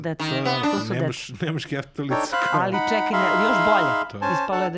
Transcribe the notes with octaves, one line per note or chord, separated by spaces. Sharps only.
D#3
B3
D4
D4 D#4 A4 C#5 G5
C5 F5 B5 F#6
D#4 F#5 B5
D#4 G#4 E5 F5 B5 C6
C#4 C5 G#5 A5
D4 A4 F#5 A5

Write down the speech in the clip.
deca. To je ono, to su nemaš, deca. nemaš keftalicu. Kao... Ali čekaj, ne, još bolje. To je... Ispalo je da